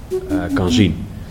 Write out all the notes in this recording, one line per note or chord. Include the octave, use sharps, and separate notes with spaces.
F#4
D4
C#4
B3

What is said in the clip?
uh, kan zien.